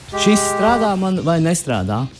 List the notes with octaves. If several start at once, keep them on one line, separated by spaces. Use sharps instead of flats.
G#3 G4